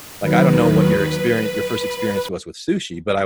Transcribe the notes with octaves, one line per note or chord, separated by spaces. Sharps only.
D#2 D#3 F#3 B4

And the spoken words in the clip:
like I don't know what your experience your first experience was with sushi, but I